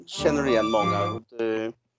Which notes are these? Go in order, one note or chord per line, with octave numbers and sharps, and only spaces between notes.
D#2 D3 G3
D6
G#2 F3 G#3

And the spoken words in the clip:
känner du igen många. Så,